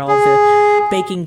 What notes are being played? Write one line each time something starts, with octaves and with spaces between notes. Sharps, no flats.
G#4